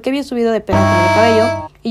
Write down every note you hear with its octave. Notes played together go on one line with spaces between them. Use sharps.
G2 D#4 E4 C#5 G5